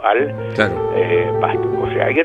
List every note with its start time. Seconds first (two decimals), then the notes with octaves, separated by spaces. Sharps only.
0.19 A2 C5
0.38 A#4
0.58 G4
0.76 A4
0.95 A2 A4
1.15 A4
1.34 G4
1.53 F#4
1.72 A2 G4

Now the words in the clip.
al Claro. eh, pasto. O sea, hay que